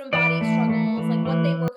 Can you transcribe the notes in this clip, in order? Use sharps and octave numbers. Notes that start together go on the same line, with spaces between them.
E3 D5
A3
A3
E3
E3